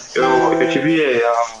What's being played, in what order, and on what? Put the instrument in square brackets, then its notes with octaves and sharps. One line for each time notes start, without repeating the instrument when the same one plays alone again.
[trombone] E3 [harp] C5 G5